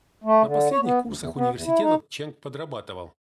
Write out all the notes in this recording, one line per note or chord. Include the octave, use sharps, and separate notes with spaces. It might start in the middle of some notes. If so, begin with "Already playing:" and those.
A3
D3
C#5
B3
D2
E2
B3
E2
E4
D#4